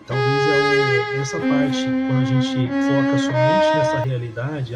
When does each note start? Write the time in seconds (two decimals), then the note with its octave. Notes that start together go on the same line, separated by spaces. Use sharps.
0.13 G#4
1.41 C4
1.74 C4
2.69 C#4
3.33 D#4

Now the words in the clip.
Talvez é o, essa parte, quando a gente foca somente nessa realidade,